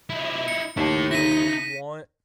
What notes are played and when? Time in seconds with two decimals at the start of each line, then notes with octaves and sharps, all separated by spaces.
0.10 D#4 E4
0.48 C#7
0.77 D#2 E4 A5
1.11 D#4 E4 A#6 B6 D#7